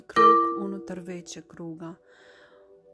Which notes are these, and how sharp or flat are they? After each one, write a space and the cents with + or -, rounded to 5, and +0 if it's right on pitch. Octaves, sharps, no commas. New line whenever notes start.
E4 +30 A#4 +0 D6 +0